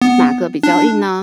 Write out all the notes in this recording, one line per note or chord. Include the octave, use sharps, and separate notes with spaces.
B3
D4